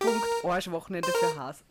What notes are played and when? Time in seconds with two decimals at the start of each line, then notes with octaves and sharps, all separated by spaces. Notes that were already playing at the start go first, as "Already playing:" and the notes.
0.01 G4
0.07 A#4
1.03 C5
1.15 A#4